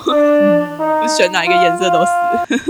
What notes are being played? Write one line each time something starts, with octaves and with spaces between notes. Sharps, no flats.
D4
D#4
F4
F4